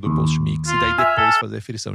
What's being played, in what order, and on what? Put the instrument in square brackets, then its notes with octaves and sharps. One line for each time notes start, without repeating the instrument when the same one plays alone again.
[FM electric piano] D#2
[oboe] F4
[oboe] E5 [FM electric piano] G#5 F6
[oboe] A4